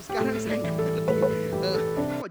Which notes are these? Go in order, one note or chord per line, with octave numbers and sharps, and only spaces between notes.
G4
A2 A4
D5
E3 G3
A4
A2 B4
A4
B4
A4
E3 G3 G4
A4
C3 D4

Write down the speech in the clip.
sekarang saya nggak ngerti uh, kok